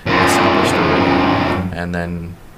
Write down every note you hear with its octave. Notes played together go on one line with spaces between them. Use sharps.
F#2 F3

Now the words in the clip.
established already, and then